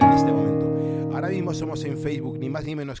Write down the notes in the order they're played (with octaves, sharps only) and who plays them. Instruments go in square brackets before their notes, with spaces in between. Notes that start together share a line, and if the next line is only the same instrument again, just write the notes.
[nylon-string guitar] A#2 D#3 A#3 [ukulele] C#4